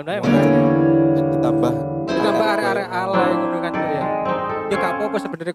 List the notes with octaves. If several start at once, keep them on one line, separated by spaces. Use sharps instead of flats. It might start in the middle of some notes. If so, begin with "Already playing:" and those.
E2 D3 E3 G3 A#3 C#5
E4 G#4 C5 E5
A#3 C4 D4 E4
D#3 A4 D5
G#3
C4 D#4
A4
C4 C#4 C#5 F5